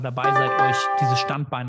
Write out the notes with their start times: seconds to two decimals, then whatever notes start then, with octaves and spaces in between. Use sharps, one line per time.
0.24 G4
0.35 D5
0.47 C5
0.59 G4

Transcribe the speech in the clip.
dabei seid, euch dieses Standbein